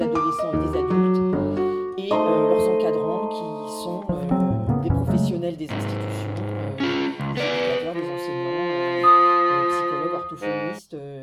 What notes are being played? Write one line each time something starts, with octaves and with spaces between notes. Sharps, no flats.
A#3
D6
D#5
D#2
F#4
F#3
G1
F#4
A3 D#4 C5 D#5
F3
F#3 C4
A2
A2 C#3 A#3 B3
F2 A#2 E3 C#4
C#3 F#3 G#3 A3
G#2 C3
C#4 F4
C#2
B3 D5
F3
D#6
G#2